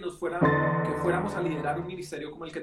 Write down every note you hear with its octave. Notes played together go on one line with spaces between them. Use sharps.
E2 D3 D5 D#5 C6 A6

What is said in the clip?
nos fueran, que fuéramos a liderar un ministerio como el que